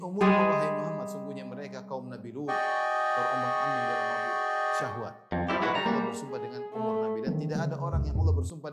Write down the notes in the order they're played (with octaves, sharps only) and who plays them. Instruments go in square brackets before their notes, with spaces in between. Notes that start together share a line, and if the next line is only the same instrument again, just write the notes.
[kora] G3 G#3 G#4
[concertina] F#4 G#4 D5 D#5 G5 C#6
[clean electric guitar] F2
F3 G3 A#3 E4 G4
G#3 E4 F#4 B4
G3 A#5
G3 G#3 A#3
[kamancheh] G#4
A3
[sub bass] D#3
C#3
C#2
F2